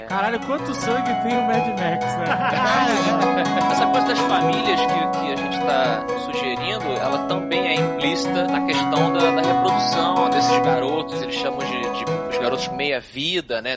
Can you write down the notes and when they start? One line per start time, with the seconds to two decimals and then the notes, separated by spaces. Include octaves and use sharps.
0.10 F#3 F#5
0.27 F#5
0.33 C#4
0.42 E5
0.58 B2
0.74 C#5
0.81 F#3 F#5
0.90 E5
1.05 G#3 F#5
1.30 B3 F#5
1.53 E3 G#5
1.77 G#3 F#5
2.01 B2 F#5
2.26 F#3
2.50 G#3
2.74 C#4
2.90 E5
2.97 F#3 C#5
3.21 B3 G#4
3.45 G#3 F#4
3.61 E4
3.70 C#4
3.77 F#4
3.93 G#3 G#4
4.06 F#4
4.17 B3 E4
4.29 F#4
4.41 E3
4.53 F#4
4.64 G#3 F#4
4.78 B4
4.88 F#3 C#5
5.13 C#4 E5
5.36 F#3 G#5
5.53 F#5
5.60 B3
5.69 E5
5.84 E3 C#5
6.08 B3 C#5
6.33 B3
6.56 B2
6.80 G#3 F#5
6.96 C#5
7.05 C#4
7.12 E5
7.29 E3
7.52 B3
7.76 E3 E5
8.01 C#4
8.25 F#3
8.48 C#4
8.72 C#3 F#5
8.96 E3 C#5
9.20 B3 B4
9.43 B2 F#4
9.68 G#3 E4
9.92 C#4 F#4
10.16 B3 E4
10.32 F#4
10.39 B2
10.48 B4
10.64 E3
10.88 C#4
11.12 E3
11.36 B3
11.60 G#3 C#5
11.83 B3 C#5
12.07 E3 E5
12.31 B3
12.55 F#3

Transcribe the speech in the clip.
Caralho, quanto sangue tem o Mad Max, né? Essa coisa das famílias que, que a gente tá sugerindo, ela também é implícita na questão da, da reprodução desses garotos, eles chamam de, de os garotos meia-vida, né?